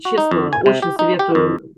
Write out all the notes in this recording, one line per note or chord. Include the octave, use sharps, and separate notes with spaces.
F#4
D#4
F2
G#5
C3
G4
D#4
G4
F2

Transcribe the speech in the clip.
честно очень советую